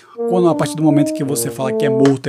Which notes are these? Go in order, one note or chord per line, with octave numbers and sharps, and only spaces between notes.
A#3
D4
D#4
A#2
A3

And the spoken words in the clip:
Quando a partir do momento que você fala que é morto,